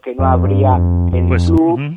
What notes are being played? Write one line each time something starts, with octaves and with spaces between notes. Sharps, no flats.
F2
G2
F2
F2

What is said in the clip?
que no habría el pues, club,